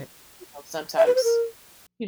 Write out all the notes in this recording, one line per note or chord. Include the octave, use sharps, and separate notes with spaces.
E5
B4
C5
A#4